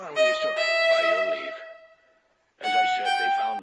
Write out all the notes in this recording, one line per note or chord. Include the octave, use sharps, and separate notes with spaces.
D#5
E5
F#5
G5